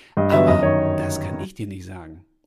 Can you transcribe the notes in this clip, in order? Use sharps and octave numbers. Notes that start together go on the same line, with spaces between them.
G2 D#5
D3 F#3 B3 E5
F#2 D#5
D#3 C#5